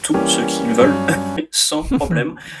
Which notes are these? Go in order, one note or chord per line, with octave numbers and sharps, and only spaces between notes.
E3 G3 A#3 C#4 G4
G2 F#3 C#4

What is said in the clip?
tout ce qu'ils veulent sans problème.